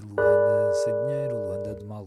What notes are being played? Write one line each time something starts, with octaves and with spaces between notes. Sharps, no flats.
G#4 A#4 D5 B5 F#6